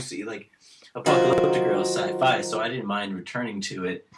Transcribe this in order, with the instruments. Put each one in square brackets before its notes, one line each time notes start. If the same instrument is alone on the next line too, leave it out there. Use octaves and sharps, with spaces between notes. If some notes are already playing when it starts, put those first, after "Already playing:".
[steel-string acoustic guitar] D#3 F#3 F4 F#4 A#4 C5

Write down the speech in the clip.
see like apocalyptic girl sci-fi. So I didn't mind returning to it.